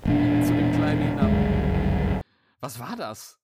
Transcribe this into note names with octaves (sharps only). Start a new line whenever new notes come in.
E1 A#2 D4
G1 C#2 F#2 G#3